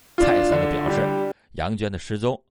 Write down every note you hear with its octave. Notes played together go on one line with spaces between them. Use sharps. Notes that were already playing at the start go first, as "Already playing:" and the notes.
D4 F4
D3
G3 D4 G4